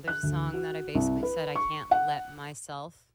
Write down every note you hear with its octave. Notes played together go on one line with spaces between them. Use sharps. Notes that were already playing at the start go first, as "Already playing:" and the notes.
F#6
D2
F#4
C2
B4
C#6
F#5